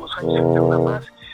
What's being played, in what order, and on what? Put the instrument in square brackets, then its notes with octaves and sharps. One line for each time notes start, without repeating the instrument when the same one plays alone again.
[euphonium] E2 [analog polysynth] C3 A#4